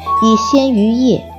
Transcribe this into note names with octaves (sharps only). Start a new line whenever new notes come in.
C#6